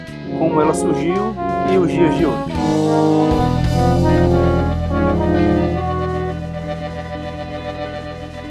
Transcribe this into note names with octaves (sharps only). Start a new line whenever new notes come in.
F#2 C#3 F3
A#4
G#4
F#4
F#2 C#3 F3 F4
D#4
C#4
G#2 D#3 B3
A#3
B3
F2 F3 B3
D#4
C#4
G#2 F3 C#4
D#4
F#4